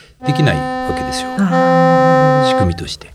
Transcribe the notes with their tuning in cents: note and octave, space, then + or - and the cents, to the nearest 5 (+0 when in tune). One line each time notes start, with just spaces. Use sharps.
C4 -40
C4 -15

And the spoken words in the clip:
できないわけですよ。仕組みとして。